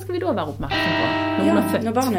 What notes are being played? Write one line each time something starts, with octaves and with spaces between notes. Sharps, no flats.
D#4 E4 G4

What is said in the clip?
skal vi da være oppmerksom på når ja, er født? når barnet